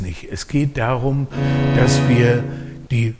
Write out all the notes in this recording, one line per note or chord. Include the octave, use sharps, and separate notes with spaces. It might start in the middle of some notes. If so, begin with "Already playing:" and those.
E2 C#3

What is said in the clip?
nicht. Es geht darum, dass wir die